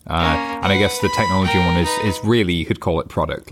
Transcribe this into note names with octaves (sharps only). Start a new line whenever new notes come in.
A#3 C#4
B4 F#5
B5
A#4 G5
D#4 B4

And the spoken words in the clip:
Uh, and I guess the technology one is is really you could call it product.